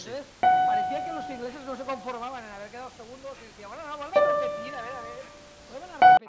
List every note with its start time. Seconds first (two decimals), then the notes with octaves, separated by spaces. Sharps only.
0.43 F#5
4.16 D5
6.02 F#5